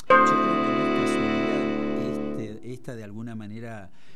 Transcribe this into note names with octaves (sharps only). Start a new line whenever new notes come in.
D2 C4 E4 F#4 C5 D#6